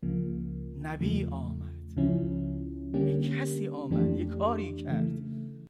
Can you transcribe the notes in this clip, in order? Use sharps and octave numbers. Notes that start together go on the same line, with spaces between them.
C#2 C#3 F3 A#3
E2 C#3 F3 A3
C#2 C#3 F3 C#4 E4
D3 G3 A#3 C#4 G4
F2 E3 A3 D4 G4
C#3 E3 A3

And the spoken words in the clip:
نبی آمد. یک کسی آمد یک کاری کرد.